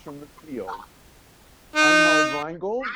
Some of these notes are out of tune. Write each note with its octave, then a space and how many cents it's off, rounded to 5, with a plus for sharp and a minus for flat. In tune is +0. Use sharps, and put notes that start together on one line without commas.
D#4 -20